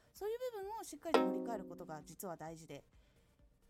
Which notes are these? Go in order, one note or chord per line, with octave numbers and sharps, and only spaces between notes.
F#3 C4 D#4